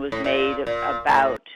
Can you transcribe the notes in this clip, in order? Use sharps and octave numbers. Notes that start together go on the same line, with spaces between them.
A2
A#2
A#2
A2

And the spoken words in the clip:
was made about